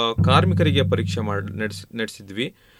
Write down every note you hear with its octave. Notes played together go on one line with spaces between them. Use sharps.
G2 D#3 F3